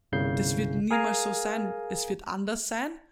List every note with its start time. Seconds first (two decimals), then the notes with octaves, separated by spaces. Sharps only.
0.12 G1 C2 C#3 G6 C7
0.91 G#4 A#4 F5 G#5 A#5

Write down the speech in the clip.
das wird niemals so sein. Es wird anders sein,